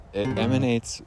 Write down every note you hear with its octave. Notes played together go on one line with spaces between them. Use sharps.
C3
G#2
G3
G#2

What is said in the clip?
It emanates